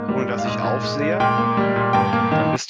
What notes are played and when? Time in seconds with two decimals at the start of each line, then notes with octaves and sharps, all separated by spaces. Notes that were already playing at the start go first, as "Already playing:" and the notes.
Already playing: G#2 A#3
0.08 G3
0.27 G#2
0.38 F5
0.45 A#2 D#5
0.64 A#2
0.83 G#3
1.02 G#3
1.20 A#2 G5
1.38 A#3
1.57 G3
1.76 A#2
1.93 G2 G5
2.13 A#3
2.31 D#3